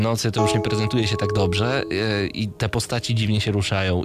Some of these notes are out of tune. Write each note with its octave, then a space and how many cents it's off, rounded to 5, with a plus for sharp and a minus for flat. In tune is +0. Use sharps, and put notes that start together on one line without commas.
E4 -5 G#4 +25 C#6 +0